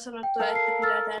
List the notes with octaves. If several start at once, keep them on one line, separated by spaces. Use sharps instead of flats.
G5
A4 A#4 F5
C7
E6 F6 A6